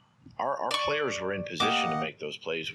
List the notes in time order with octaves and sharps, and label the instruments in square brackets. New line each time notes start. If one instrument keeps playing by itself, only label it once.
[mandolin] D5 C#6
[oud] A#3 G4 [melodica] D#5 F#5 [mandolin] D6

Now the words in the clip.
Our, our players were in position to make those plays.